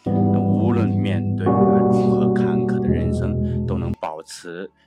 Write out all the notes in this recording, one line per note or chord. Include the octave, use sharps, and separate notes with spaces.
G#2 E3 G3 B3
B2 G3 A#3 C#4 F#4
E2 B2 G#3